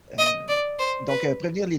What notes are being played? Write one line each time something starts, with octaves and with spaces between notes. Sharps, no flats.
D#5
D5
C5
B4